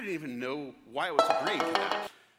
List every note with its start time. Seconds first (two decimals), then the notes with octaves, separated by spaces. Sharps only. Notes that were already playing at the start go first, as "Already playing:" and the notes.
1.19 E5
1.30 G#5
1.47 G#3
1.60 E3
1.75 G3
1.91 G#3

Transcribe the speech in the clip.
didn't even know why I was agreeing to that.